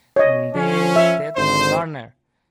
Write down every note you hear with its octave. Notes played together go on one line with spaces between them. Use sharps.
C#5 D#5
F3 C#4
E5
G#1 D3 C5